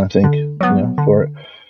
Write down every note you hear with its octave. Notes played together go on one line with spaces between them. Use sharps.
D3
F#3 B3
D3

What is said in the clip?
I think you know for it,